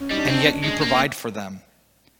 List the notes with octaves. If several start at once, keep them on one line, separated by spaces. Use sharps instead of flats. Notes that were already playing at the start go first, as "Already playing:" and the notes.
Already playing: C#4
G3 D#4
D4
C#4
C4
D4
G#3
A#3